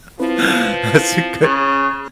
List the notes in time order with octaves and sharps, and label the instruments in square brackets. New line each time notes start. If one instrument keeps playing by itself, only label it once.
[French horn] F3 [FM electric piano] C4 E4 B4
[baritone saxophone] C#3